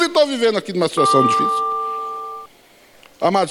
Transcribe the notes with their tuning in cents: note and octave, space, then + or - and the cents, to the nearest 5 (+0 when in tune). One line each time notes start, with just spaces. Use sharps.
A4 +25 G5 +0 D6 +15